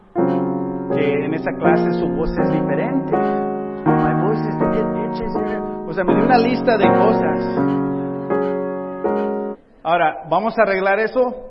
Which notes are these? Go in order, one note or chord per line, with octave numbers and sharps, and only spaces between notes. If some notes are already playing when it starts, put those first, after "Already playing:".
C#3 F#3 C4 F4
C3 F#3 C#4 G#4
F3 A#3 F4 G#4
D#3 F#3 C4
G#3 C#4 F#4
D#3 A#3 D#4 F#4 A#4
F#3 A#3 D#4 A#4
G#3 D#4 F#4
C#3 F#3 A#3 D#4 G#4
A#2 F#3 C4 F#4 A#4
C#3 F#3 C#4
F#3 C#4 G#4
G#3 C#4 F#4 A#4